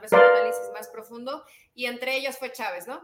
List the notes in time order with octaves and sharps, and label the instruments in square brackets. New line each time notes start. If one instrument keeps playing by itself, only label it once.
[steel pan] A#4 B4 D5 F5 C6